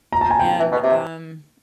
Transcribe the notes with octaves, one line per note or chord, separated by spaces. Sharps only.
A#5
A5
G#5
G5
E3
B2
C3